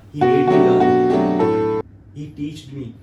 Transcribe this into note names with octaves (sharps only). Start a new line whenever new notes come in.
B2 F#4
F#3 A3 D4 F#4 G4
B2 F#4
F#3 A3 D4 G4
A2 A4